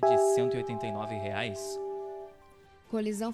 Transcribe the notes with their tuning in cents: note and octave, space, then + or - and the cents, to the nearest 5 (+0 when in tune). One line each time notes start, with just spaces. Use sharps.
G4 +0 E5 +0 G#5 +0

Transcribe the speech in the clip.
de 189 reais. Colisão